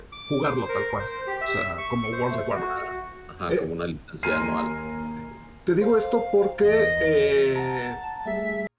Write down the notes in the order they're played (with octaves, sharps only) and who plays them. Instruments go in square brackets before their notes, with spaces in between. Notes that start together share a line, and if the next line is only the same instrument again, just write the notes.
[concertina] D6
C5
A#4
C5
G4
E5
C#6
C5
A3
F#4
[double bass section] D#2 [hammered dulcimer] A#4 G#5 C6 [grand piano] F6 C7 D#7
[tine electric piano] C5 [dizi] F5
[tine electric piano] E2 E3 [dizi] D#5
[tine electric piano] F#5 A#5 [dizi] A5
[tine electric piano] G3 A3 G#4 [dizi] E5